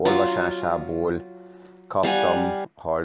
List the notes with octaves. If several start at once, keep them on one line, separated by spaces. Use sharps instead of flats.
F#3 F4
G3 F5 F#5 G#5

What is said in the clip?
olvasásából kaptam